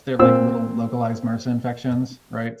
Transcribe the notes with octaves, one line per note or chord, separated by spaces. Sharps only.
A#2 C4 E6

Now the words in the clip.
they're like little localized MRSA infections, right?